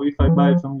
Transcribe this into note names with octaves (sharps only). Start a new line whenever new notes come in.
E2
E3
F3